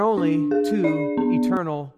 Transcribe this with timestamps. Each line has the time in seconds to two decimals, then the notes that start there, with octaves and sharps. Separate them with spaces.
0.17 D4
0.51 G#4
0.84 D5
1.17 B3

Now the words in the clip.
only two eternal